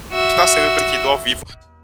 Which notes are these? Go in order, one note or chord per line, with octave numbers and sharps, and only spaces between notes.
F#4 E5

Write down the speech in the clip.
que está sendo transmitido ao vivo